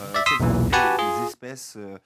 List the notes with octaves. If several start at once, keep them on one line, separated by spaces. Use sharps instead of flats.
D5 E5
C6 D#6 E6 B6
B1 E2 A#2 E3
F#4 G4 B4 F#5 G#5 A5
F4 G#4